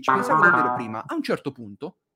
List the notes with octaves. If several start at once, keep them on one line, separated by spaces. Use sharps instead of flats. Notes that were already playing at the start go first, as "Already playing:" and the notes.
C3
B3
D#3
F3
B2